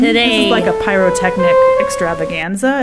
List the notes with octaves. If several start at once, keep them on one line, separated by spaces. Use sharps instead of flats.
E4
A4
B4
C5
C#5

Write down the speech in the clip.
This is like a pyrotechnic extravaganza.